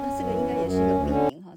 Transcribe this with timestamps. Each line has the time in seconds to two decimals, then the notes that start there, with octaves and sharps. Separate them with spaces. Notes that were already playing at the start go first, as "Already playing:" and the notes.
Already playing: C#4
0.10 F#2
0.26 E3
0.42 F#2
0.57 F#2
0.74 D2 C#4
0.90 D2
1.07 D3 C#4